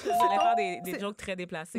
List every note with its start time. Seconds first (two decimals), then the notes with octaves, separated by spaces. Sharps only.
0.10 F5
0.20 B5
0.30 G5
0.40 F5